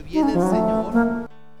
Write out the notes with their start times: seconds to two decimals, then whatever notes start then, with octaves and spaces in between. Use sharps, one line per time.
0.14 D#4
0.23 C#4
0.34 F3
0.43 F#3
0.52 A3
0.92 A#3